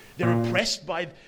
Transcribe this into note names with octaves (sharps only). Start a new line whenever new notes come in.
A#2